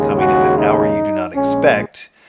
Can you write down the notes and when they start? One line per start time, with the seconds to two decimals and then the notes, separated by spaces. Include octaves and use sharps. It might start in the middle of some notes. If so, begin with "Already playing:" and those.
Already playing: D#2 C#3 G#3
0.18 F#4
0.57 D#4
1.34 A#1 A#2 G#3 C#4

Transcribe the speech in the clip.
coming at an hour you do not expect.